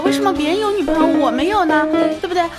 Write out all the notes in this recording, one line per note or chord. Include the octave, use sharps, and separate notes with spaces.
C#4
D#4
C#4
D#4
D#4
E4
D#4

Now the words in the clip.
为什么别人有女朋友我没有呢？对不对？